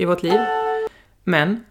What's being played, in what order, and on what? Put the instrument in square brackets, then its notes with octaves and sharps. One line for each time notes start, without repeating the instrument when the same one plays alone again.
[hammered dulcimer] A4 [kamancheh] F#5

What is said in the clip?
i vårt liv. Men